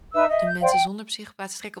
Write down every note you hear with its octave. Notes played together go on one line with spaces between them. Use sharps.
D#4 B4 E5 E6
D#5 E5
G6
C5 D5 F5 G5
G5